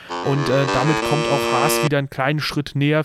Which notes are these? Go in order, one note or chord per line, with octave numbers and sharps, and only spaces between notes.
F2
F#2
E2
F#2
G2
A2
A#2